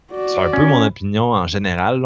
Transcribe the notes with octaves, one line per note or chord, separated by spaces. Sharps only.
F#4 D5
C#4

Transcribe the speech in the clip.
c'est un peu mon opinion en général.